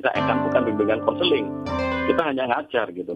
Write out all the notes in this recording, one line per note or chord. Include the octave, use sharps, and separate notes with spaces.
G2 D3 A3 C4 D4 D5
E2 C3 G3 C4 D5
C5
B4